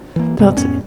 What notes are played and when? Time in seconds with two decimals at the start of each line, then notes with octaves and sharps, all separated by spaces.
0.16 E3 A#3
0.39 G2 C3 G#3 B3
0.57 F2 A2 B3 C#4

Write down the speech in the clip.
dat,